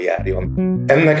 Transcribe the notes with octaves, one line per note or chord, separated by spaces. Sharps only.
G#1
C2
F#3
B2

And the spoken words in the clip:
járjon. Ennek